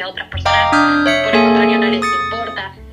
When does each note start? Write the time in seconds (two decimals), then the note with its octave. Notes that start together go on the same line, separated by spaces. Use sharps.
0.45 D#5 F5 G5 A#5 D6
0.72 D4 D#6 F6 G6
1.06 C#5 E5 C#7
1.33 A#3 G#4 A4 G#5
2.02 D#6 A6 C#7